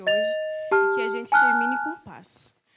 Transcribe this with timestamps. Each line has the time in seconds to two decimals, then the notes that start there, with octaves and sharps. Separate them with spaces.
0.07 D#5 A6 F7
0.71 G4 A5 F6
1.32 G#5 A5 F6 F#6